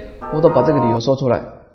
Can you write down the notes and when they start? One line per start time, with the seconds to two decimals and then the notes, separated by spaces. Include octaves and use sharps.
0.21 B2 G4 A4
0.45 G#2 F3 A#4 D#5
0.65 D#3 F4 F#5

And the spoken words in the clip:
佛陀把这个理由说出来。